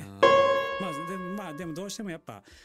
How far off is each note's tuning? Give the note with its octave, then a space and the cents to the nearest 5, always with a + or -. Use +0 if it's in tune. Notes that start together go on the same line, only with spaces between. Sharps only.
C#5 -15 C6 -10